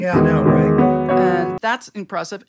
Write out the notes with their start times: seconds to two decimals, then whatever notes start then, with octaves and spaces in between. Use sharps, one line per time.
0.13 E2 D#3 G#3
0.45 E2 D#3 G#3
0.77 F#3 B3 F#4 C#5
1.09 F#3 B3 F#4 C#5